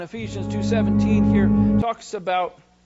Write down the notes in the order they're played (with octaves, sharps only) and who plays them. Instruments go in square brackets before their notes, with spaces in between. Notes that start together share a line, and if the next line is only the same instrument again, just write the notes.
[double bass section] A1 G#2 G#3 C#4